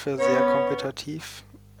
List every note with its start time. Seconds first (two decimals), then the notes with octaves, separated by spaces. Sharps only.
0.19 B3 C#4 C#5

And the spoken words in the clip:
für sehr kompetitiv.